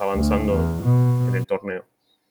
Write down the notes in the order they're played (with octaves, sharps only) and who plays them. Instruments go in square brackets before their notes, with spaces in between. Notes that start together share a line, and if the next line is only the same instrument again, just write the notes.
[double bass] D2
E2
B2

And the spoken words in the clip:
avanzando en el torneo